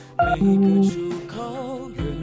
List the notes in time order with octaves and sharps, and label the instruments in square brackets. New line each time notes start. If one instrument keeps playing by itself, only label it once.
[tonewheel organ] F5
G3